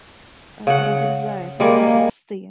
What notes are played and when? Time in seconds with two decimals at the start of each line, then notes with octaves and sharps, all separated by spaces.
0.67 C#3 F#5
1.60 G3 G#3 A#3 D5